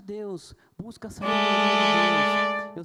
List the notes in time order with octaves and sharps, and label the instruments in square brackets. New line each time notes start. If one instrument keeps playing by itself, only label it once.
[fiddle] G#3 A3 [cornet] D5